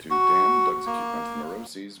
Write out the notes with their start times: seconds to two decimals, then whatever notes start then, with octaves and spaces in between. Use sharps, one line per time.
0.11 F#4
0.86 A#3